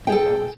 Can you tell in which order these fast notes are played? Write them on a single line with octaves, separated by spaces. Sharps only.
G5 G#4 A4